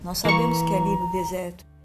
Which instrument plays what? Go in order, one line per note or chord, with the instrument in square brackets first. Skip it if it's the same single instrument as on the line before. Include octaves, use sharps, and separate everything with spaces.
[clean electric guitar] E3 [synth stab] A#3 C#6 [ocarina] A#5